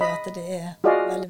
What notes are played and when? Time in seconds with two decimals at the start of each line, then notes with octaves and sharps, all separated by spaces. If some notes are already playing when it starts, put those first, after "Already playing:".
0.01 D#5 B5
0.84 F4 F#4 G#4 D5 D#5 F5